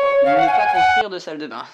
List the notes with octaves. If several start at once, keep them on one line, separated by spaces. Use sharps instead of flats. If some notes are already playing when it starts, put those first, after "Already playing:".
Already playing: C#5
F5
F#5
G#5
F#5
G#5
G#5
F#5